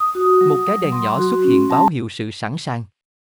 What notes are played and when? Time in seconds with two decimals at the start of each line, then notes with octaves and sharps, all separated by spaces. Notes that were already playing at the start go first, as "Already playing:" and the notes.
Already playing: D#6
0.15 F#4
0.41 F#3
0.67 F#3
0.92 F#3 C6
1.19 F#4
1.44 C#4
1.70 F#3 A5